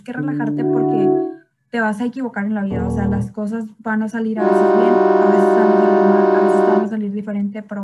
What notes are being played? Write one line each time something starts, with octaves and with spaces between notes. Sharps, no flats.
D3
E4 F#4
D#1
G3 D#4 F4 F#4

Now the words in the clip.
que relajarte porque te vas a equivocar en la vida, o sea, las cosas van a salir a veces bien, a veces van a salir mal, a veces van a salir diferente, pero